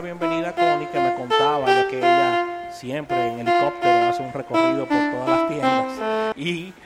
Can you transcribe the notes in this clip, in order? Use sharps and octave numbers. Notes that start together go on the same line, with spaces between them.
E4
F4
F4
A4
G4
F4
F4
F4
F4
E4
D4
E4
C4
A3